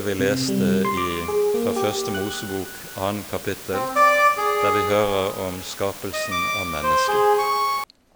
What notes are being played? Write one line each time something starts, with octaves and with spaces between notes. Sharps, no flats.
C3
G3
C6
D6
G#4
A#3
G4
F#6
C4
D5 D6
G#4
D#5
D6
C5
G#4
C#6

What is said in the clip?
vi leste i, fra Første Mosebok, annen kapittel, der vi hører om skapelsen av mennesket.